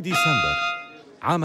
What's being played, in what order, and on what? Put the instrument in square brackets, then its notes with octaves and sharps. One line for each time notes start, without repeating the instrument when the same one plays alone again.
[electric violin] F5 D#6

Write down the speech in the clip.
ديسمبر عام